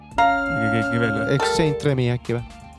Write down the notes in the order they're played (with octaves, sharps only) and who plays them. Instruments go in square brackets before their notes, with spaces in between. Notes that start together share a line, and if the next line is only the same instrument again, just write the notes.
[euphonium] C#4 [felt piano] F5 [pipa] A#5 [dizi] F6
[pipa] G3 A4 [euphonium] A#4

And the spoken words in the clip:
ja keegi veel või? ehk Saint Remi äkki või?